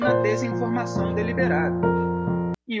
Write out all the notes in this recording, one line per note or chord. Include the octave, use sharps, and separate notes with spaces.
D5
A#2 C5
F3
F2
F3
F2 A#4
F2